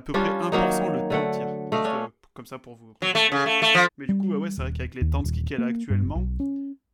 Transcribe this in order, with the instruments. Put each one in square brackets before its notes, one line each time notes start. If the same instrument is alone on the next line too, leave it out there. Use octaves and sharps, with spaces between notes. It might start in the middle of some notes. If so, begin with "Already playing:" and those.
[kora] G3 C#4 D4 F4
D#3 F#3 A#3 D#4
D3 A3 F#5
A3 D#5 F5
C#4 D4
[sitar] F#3
A3
C#3
A3
A3
F3
[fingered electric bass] G3
D#1
D#2
D#1
A#3
G2
F#1
B1
C#4